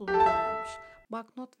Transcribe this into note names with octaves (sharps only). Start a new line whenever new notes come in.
G4
A4
A5
E5